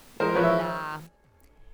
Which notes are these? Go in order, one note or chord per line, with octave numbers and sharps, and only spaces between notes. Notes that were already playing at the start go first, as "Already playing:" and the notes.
G#3 A#4 C5
F3 B4 C#5
E5